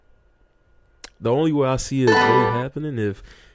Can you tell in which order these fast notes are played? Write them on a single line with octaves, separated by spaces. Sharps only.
A4 B4 B3 G3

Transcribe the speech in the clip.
The only way I see it really happening if